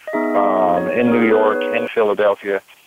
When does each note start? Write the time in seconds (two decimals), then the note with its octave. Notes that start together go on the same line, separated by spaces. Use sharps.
0.07 D#5
0.13 B3 D#4 G#4 E5
0.44 D#5
0.77 C#5
1.07 B3 D#4 G#4 A#4
1.31 B4
1.50 B4
1.55 C#5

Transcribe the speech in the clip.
um, in New York, in Philadelphia.